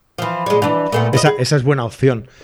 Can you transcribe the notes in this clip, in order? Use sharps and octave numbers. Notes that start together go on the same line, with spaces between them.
E3 F3
G3 G#3
E3 D4
A#2 A3 B3
E4 A#4 D#5
G#4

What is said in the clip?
Esa, es buena opción.